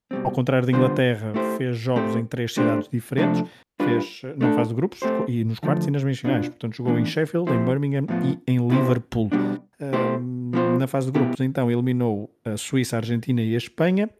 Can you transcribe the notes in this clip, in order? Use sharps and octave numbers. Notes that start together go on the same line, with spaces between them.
B2 G3 C4
D3 G3 B3 F4 C5
A3 E4 G4 C5
A3 C4 G4 C5
A3 D4 G4 C5
C3 F3 A3 D4 A4
G3 D4 F4 B4
A3 D4 A4
A3 C4 G4 C5
D3 F3 A3
B2 B3 D4 F4
A2 E3 B3 D4
F3 C4 E4 G4 C5
A2 F3 B3 F4
B2 B3 E4 G4 C5
B2 G3 B3 D4
A3 E4 G4 C5
F3 B3 F4 C5
B2 B3 E4 G4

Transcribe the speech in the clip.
ao contrário da Inglaterra, fez jogos em três cidades diferentes, fez, não faz grupos, e nos quartos e nas meias finais. Portanto, jogou em Sheffield, em Birmingham e em Liverpool. Um, na fase de grupos, então, eliminou a Suíça, a Argentina e a Espanha.